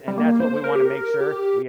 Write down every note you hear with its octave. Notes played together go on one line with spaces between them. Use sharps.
G3
A#3
C5
A#4
G4
A#4
G4